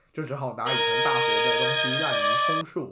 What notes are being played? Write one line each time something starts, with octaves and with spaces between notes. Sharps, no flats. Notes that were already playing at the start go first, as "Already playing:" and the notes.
A#4 D#5 G#6
D5